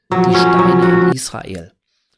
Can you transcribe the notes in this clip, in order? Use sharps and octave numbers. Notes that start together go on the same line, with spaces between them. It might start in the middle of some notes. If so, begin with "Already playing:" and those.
F3 F#3
C#4
F#3
F#4